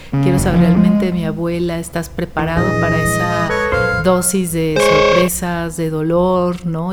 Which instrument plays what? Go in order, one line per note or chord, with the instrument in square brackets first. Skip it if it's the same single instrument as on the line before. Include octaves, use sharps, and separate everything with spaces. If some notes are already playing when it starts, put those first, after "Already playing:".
[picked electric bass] C#3
F#1
F3
G#3
[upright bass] D#2 [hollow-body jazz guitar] E3
[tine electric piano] A#1 G#4 [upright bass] F2 D3 [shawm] D#5
[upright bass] G#3
[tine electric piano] A4 B4 [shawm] C#5
[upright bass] A#1 F#2 [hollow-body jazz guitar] C5 [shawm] F5
[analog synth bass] G#3 [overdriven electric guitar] C5 C#5